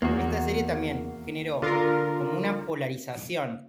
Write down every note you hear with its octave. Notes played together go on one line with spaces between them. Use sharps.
E2 A#3 F#4
D3 F4 A#4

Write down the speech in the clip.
esta serie también generó como una polarización.